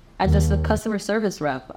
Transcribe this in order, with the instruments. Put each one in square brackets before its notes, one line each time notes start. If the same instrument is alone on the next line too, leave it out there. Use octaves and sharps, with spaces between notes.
[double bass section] D#2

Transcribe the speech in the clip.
as just a customer service rep.